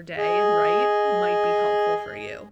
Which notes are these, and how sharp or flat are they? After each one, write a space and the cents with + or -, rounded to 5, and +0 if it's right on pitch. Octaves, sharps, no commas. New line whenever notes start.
G#4 +0 D#5 +0